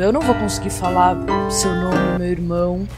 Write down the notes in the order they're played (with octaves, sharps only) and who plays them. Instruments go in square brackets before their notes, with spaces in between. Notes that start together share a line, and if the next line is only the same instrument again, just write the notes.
[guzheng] G2 A#4 B5 [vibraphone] E5
[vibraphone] C#4 F4 [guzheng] E5
[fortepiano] G3 B5 [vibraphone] A4 G5 C6
[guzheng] F4
[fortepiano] D#3 C4 [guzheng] G#3 G4 [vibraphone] D5 D6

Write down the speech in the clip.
Eu não vou conseguir falar seu nome, meu irmão.